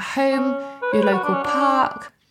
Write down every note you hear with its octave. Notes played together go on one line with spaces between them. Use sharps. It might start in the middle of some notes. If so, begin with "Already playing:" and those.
C#4
B4
C#5
B4
F#4
D4
C#4
D4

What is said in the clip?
home, your local park,